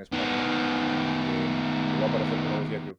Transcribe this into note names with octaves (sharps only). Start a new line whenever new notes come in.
D#3 B3